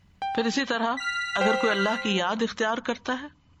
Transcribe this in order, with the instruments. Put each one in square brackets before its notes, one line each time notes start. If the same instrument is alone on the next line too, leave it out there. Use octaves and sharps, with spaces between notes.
[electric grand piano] G5
[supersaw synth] F6 B6
[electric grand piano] C5 G5